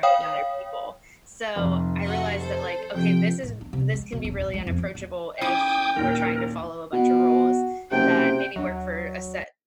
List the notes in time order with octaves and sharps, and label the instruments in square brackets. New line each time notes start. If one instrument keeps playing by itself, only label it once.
[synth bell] C#5 F5 G5 D#6
[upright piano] F1
[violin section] F#4 D#5 C#6
A4 C5
[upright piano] C3 [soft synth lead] F3 [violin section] G5
[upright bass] A2
D4
C3
G#3
B2
D#1
A#2
G#3
F2
D#3
D#2
[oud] C#4 D#4 E4 [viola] G5 [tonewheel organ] G#5 D6 D#6
[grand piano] D#2 A#2 [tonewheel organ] A#4
[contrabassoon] B2 [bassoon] F#4
[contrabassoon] F#1 [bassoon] C3 [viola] G5
[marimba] D#2 D4 [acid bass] F#3